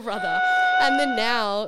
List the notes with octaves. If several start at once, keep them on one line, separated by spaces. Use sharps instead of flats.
F#5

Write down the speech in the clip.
brother. And then now